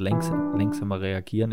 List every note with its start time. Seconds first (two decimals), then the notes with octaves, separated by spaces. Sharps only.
0.11 E3
0.32 D4
0.53 D4